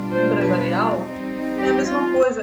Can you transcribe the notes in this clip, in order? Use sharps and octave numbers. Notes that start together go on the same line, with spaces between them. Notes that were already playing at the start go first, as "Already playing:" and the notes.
Already playing: B2 G3 D4 F4
C5
B4
G3 C4 D#4
G4
F4